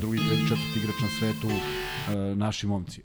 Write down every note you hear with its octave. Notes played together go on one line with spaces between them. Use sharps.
D#3 E3 A3 G#4
C5
A3 F#4 A5
D3 G3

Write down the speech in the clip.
drugi, treći, četvrti igrač na svetu uh, naši momci.